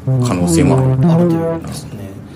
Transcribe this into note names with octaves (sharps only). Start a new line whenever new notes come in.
C3
B2
F3
E3
D3
C3
C3
F3
E3
F3
E3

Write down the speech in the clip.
可能性もある、うん、あるということですね。